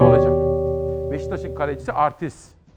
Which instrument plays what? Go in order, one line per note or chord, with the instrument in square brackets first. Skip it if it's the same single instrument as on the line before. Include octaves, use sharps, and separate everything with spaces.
[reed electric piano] D#2 B2 G4 C#5 D5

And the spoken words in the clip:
olacak? Beşiktaş'ın kalecisi artist.